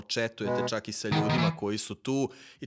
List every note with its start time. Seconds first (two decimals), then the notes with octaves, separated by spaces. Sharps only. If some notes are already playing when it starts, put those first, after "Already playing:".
0.42 B2 G#3 B3
1.12 B2 D#3 G#3 B3
1.29 D#3
1.38 E3